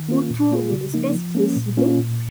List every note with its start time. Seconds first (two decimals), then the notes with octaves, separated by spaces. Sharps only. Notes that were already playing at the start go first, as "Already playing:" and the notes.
Already playing: D#3
0.09 A#3 C#4 F4
0.30 A#2
0.51 A#3 F4 G#4
0.72 C#3
0.94 F3 A#3 D#4
1.14 F3
1.35 A#3 C#4
1.57 A#2
1.77 A#3 C#4 F4
1.99 A#2